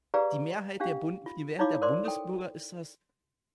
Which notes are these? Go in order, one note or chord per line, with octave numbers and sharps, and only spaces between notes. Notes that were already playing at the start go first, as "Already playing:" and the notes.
G4 G#4 B4 D5 F5 A#5
C#4 D4 G4 F5
F4
D#4 E4 C#5 F5 B5 D6
A#4 C5 D5 C6 D6
A4 G5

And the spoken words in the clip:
Die Mehrheit der, Bund, die Mehrheit der Bundesbürger ist das